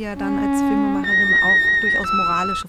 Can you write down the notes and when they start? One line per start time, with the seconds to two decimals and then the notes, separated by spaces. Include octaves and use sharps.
0.17 C#4
1.07 A#6
2.07 E6